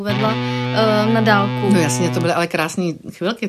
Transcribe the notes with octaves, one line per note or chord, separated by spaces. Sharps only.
B2
C3
B2